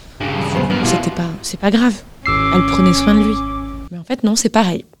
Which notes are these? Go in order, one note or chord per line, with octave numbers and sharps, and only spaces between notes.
G2 C#3
D2 B3 C5
G2 B3 A#4
B2 G3 E4 F4
G#1 C#4 D6 E6 C7